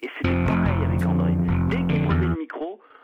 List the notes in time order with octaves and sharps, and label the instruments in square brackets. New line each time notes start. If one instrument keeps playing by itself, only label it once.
[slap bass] F1 F2 F3
F1
F1
D3
D3
E2
F1
F1
D3
E2